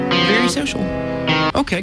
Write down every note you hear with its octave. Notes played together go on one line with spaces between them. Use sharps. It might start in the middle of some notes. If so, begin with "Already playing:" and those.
Already playing: C#3 F#3 B3
F3
C3 E3 G#3
D#3